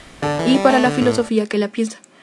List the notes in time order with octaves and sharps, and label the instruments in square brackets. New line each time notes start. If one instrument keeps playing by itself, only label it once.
[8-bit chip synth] D3 [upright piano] A4 D5
[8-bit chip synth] E3
G3
A3
D3
A2